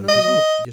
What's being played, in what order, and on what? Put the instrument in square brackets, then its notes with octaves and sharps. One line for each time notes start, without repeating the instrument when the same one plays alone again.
[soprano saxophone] D#5